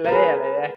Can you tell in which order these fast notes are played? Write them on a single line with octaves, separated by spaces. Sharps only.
A#4 B4 G#4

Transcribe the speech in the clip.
la idea, la idea es